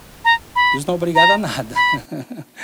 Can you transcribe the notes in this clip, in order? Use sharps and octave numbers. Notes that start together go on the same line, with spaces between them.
A#5
B5
A#5
B5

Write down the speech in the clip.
Deus não é obrigado a nada.